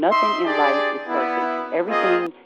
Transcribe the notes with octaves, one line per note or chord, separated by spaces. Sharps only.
D#4 E5 C6
D4 G4 G#4 D5
B3 E4
A#3 C4 F4 G#4 D#5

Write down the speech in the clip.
nothing in life is perfect. Everything